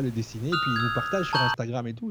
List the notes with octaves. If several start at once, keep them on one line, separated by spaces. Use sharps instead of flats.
D#6 F6 F#6 F7
E6 G#6
A5 A#5 C#6 G6 F#7